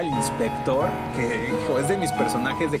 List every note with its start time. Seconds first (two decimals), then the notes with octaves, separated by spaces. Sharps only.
0.02 G#5
0.12 E1 D#2 C#3 A#5
0.46 G#5
0.81 E1 D#2 C#3 F#5
1.15 A#4
1.32 A#4
1.49 G#1 G#2 D#3 B4
1.66 D#5
1.83 F#5
2.01 F#5
2.12 F#5
2.17 G#1 G#2 D#3 G#5
2.51 B5